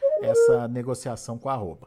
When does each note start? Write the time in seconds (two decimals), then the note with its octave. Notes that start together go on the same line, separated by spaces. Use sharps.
0.02 C#5
0.10 D#5
0.17 G#4
0.25 C#5
0.33 A#4